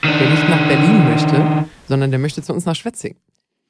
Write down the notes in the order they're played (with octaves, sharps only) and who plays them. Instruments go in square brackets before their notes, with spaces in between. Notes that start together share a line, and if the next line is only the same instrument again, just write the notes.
[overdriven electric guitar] D#3 D4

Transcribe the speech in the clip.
der nicht nach Berlin möchte, sondern der möchte zu uns nach Schwetzing